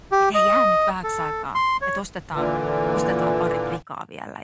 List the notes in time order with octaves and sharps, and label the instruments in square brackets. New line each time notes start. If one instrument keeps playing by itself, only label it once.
[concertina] G4
D#5
A4
C6
C#5
[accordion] A#2 D3 E3